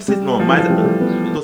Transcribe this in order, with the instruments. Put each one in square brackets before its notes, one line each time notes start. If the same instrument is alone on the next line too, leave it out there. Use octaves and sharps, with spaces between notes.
[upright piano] G3
F3
E3
F3
G3
A3
G3
B3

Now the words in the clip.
esse nome, mas eu estou